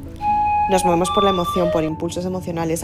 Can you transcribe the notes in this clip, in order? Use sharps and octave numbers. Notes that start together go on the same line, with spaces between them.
G#5
D6
D#5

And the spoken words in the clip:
nos movemos por la emoción, por impulsos emocionales.